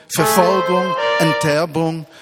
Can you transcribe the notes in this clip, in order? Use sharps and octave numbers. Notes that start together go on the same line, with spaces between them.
A3 G#4
C5
A#4 D5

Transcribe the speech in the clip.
Verfolgung, Enterbung,